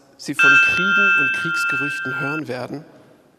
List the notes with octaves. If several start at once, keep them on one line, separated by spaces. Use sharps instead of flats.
F6 G6 E7